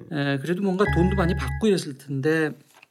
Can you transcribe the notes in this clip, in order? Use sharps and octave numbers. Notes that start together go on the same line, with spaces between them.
D2 C#3 G#5 G#6 B6